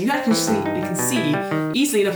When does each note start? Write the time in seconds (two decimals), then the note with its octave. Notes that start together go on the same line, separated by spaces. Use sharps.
0.14 C4
0.31 E3
0.47 G2
0.66 D#4
0.83 G3
0.99 B2
1.16 E4
1.34 G3
1.51 D#3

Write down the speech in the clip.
You can actually you can see easily enough.